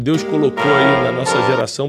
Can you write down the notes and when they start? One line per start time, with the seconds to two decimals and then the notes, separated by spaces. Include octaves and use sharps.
0.14 G#3 A#3 G4
0.57 F#2 A2 C3 F3 A#4 F5
1.26 G2 A4 A#4